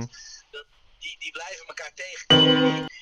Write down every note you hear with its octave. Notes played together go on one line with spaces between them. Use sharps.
D#3 C4 B4 F#7